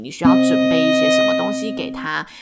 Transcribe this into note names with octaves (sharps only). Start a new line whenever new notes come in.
C4 D#5